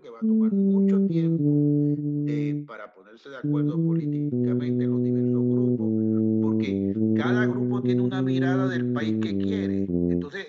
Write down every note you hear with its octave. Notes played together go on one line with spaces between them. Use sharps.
A3
G3
E3
D3
D3
D3
E3
D3
B2
B2
A2
G2
A2
B2
B2
B2
C3
B2
A2
G2
F2